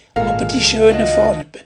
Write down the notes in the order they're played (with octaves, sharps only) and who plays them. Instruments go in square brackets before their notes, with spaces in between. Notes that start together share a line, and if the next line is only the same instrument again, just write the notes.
[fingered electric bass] G#1 A#2 [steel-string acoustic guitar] G#3 A4 [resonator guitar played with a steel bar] A#4 F5
[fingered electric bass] C#2
[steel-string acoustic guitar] D4 F4 F#4 [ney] D#5 [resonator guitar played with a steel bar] A5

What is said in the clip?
aber die schönen Farben